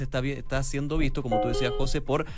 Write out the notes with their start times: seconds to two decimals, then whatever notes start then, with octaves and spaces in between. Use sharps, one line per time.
1.31 D#4 C5 F#5
1.54 G#4 G7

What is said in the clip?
está, está siendo visto, como tú decías, José, por